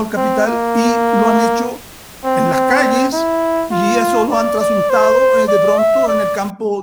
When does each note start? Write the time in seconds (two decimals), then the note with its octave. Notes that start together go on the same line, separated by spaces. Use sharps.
0.16 C4
0.47 A#3
2.24 C4
2.53 C4
3.13 E4
3.71 F4
4.31 D5
4.60 D5
4.90 C5
5.48 D5
5.78 E5
6.08 D5